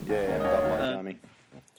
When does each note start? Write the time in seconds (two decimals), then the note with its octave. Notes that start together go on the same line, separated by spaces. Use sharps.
0.09 D#2
0.26 D#3 A#3 C#4
0.40 D#5
0.44 D#2 C#5
0.62 D#3 A#3 C#4